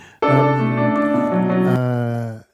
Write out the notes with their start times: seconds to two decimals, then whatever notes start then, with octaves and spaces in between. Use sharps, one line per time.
0.22 D4 A4
0.41 D4
0.59 A3
0.77 D4
0.95 D4
1.14 B2
1.32 F#3
1.50 F#3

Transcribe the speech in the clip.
Ähm, äh,